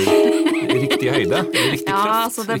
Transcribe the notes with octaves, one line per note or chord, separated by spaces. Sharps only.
D#4 E4 F#4 G#4 A4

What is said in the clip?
riktig høyde? riktig riktig ja, kraft? altså det